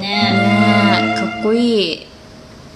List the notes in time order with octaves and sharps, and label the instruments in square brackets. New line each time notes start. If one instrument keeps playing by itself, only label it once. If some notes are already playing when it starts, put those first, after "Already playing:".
[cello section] A2 F5